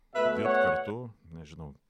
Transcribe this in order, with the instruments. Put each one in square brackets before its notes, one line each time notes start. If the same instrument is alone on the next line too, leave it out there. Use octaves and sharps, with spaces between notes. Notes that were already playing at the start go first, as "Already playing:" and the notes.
[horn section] B2 A3 B4 E5
C#5 F#5